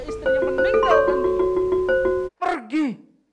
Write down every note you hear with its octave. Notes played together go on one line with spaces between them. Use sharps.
A4
C5
F#4
C5
A4
C6
A4 C#5 C#6
F#4
F#4
F#4
F#4
F#4
C5
F#4